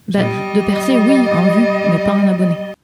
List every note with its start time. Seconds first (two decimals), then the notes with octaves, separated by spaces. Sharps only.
0.17 G3 D#5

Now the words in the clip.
de percer, oui, en vue, mais pas en abonnés.